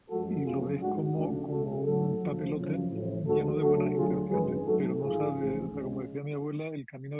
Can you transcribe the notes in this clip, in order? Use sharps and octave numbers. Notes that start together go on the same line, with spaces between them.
F#2 F3 G#3 F#4 A4
F2 C#3 F#3 A3 F4 G#4
G#2 G#3 D4 F#4
C#2 C#3 F3 A3 D4 F#4
C#2 B2 G#3 F#4 A4
G#2 F#3 A3 F#4 A4
D2 D3 F3
F#2 C#3 F3
A1 A2 F3
D2 D3 F3 G#3 F#4 A4
D2 D3 F#3 A3 F#4 A4
D2 D3 F#3 A3 F4 G#4
G#1 F#2 C#3 G#3 G#4 B4
G#2 F#3 A3 F#4 A4
G#1 G#2 F3 F4 G#4
A1 G#2 F3
C#2 C#3 G#3